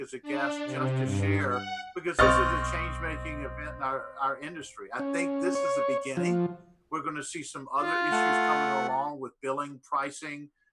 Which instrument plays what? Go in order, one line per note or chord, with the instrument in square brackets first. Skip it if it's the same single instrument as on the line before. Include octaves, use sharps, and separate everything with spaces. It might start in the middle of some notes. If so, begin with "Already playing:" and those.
[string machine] D4
C3
G2
F#5
[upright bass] B1 [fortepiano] C4 D#5 [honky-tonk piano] C#6 F6 A6
[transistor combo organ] C#4
C#5
F3
[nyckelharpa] F4
[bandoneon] A3 F#5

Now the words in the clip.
as a guest just to share because this is a change making event in our, our industry. I think this is the beginning. We're going to see some other issues coming along with billing, pricing.